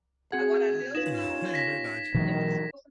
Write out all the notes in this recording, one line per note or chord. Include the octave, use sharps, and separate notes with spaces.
C4 F#4 G#4 F#5 G#6
D#2 C#4 D#4 F4 B4 E7
A#6 B6
B2 D#3 E3 F#3